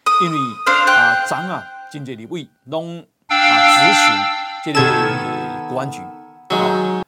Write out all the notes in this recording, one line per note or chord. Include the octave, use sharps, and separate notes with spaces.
D#6
D4 C5 F5
G5 F#6
D4 F5 G5 E6
C3 D#3 B3 A4 G#6 E7
D#3 F#3 G#3